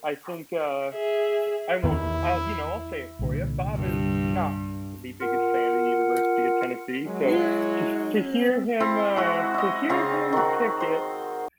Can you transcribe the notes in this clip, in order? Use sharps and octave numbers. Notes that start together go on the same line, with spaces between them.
G#4 E5
E2 D#3 E4
C2 A#2 D3
G2
F4 A#4 F#5
F#3 G#3
C4 E4 F5 A5
G#3 E4 F#4
E4 D#5
C#3 C4 F5 A5
D#3 F#4
C5